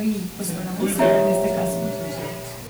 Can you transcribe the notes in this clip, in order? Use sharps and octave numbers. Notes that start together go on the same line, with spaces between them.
G4 C#5 E5 A#5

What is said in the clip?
y pues la música en este caso.